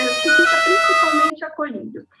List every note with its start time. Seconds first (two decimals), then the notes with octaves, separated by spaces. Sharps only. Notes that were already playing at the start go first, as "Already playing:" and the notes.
Already playing: D#5
0.28 F#6
0.46 E5 E6
0.84 D#6